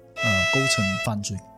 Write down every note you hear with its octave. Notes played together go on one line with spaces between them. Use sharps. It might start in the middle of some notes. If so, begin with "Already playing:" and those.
E5